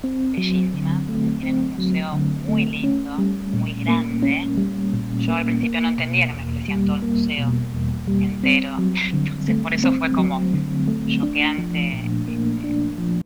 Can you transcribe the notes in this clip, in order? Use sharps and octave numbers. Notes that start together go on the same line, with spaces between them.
C4
F#3
D3
A3
C4
F#3
D3
A3
C#4
G3
A#2
A#3
C#4
G3
A#2
A#3
A#3
B2
E2
G3
A#3
B2
E2
G3
C4
F#3
D3
A3
C4
F#3
D3
A3
D4
F3
A#2
A#3
D4
F3